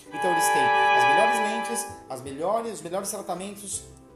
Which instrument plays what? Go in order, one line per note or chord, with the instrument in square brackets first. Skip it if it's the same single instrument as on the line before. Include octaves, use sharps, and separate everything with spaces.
[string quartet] G4 A4 D5 G#5 B5 D6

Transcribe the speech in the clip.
Então eles têm as melhores lentes, as melhores, os melhores tratamentos,